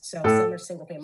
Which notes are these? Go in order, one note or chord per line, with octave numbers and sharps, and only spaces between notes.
A2 A4